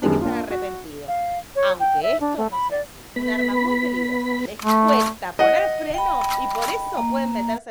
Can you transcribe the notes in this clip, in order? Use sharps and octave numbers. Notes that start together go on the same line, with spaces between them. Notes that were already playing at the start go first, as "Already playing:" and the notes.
F#2 D#3 G3 G#3 B3 D4
A#3 D4 F4
F#4
F5
C#5
G5
E5
D4
A3
B5
D5
B3 B5
A3
D#5 F#5
G5 B5
A#3 A#5